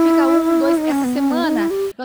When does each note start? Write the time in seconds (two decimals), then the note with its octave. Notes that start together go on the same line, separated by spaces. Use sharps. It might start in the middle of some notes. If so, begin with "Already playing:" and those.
Already playing: E4
0.77 D#4
0.91 C#4
1.04 B3
1.17 C#4
1.31 B3
1.44 D#4
1.58 E4
1.70 G4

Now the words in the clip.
fica um, dois. Essa semana eu